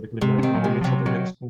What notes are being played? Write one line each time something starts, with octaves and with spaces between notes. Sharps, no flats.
C3 G#3
C#4
D#3 C4
F#3
C3 G#3
F3
C3 F#3
D#3 F#3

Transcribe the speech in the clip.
declividade. Normalmente são terrenos com